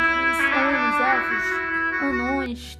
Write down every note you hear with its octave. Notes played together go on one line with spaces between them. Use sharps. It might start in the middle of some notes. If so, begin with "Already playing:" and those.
Already playing: E4
C#4
D4
E4
D4
D4
F#4
E4
F#4
E4
E4
F#4
F#4